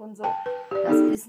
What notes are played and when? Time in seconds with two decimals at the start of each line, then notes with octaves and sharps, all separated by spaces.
0.24 G5 A5
0.46 B4
0.71 G4 D5
0.87 B3 D#4 G4 A4